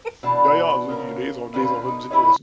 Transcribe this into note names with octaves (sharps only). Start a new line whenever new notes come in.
B2 E3 D4 A5
C#3 C#4 A#4
B2 D3 C4 C#4 F4 B4
D#4
E4 G4 B4 C#5 D#5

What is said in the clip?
Ja, ja, also die Leser und Leserinnen sind ja jetzt